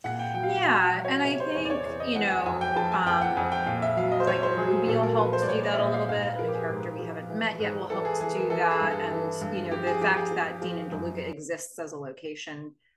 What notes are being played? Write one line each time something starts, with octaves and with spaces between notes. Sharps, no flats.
A#2 F#5
G5
F#3 G5
F5
F#5
F#3 G5
F#5
F#3
C#5
C3 C#5
C5
E2 C#5
D5
C#5
E2
D#5
E2 F#5
G#5
F2 G#5
G5
F3 A5
G#5
F2 G5
F#5
F2 G#5
G5
A#2 F5
E5
F#3 F5
D#5
C5
F#3 C#5
C5
F#3 G#4
G#4
A#2 A4
A#4
F3 B4
C5
D5
A#2 C#5
D5
E5
A#2 D#5
F5
G#2 F5
B4
F3 A#4
G4
G#4
G#2
F3
E3
G#2
E3 A4
G#4
E3 G#4
A#4
E3 A4
G#4
G2
A4
E3
G2
F3 G4
G#4
F3 G4
G#4
F3
F3
F#2